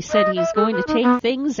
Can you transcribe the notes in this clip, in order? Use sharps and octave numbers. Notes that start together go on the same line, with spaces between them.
D#5
E5
A4
B4
D#4
B3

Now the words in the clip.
said he's going to take things